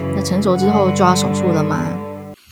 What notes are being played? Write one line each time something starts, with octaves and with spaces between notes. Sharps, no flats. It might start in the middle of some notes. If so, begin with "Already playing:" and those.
Already playing: F#2 C#3 E3
G2 D3 F#5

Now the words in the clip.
那成熟之后就要手术了吗？